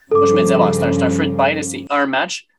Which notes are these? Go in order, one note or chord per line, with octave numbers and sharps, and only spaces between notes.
G2 C#3 F3 A4 D6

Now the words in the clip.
Moi, je me disais, c'est un, un fruit pie, c'est un match.